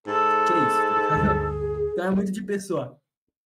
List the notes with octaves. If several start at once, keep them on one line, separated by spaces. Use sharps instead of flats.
G#2 A4
G1 D2 G#4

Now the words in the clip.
Que, é isso, tá ligado? Uhum. Então é muito de pessoa.